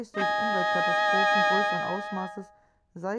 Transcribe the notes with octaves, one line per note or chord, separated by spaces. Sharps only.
D#5 G#5